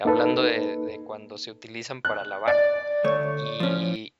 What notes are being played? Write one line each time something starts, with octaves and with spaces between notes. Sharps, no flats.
A#3 D#4 A4 B4
F#6
D5
D2 A3 C#5
F3 C#4